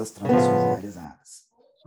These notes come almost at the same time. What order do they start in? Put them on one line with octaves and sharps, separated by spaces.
C#3 B3 F3 A2